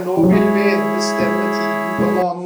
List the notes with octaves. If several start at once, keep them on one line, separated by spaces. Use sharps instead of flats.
E3
F#3
G#3 E4 G#4 C#5 E5
G#3
G#3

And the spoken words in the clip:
nå vil vi bestemme tiden på en annen